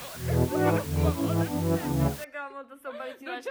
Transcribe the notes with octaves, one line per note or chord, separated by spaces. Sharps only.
E2 B2
G#2 E3 D4 F#4
E2 D3
G#2 E3 C#4 E4
F#2 E3 B3 D4
D2 C#3 E3 B3 D4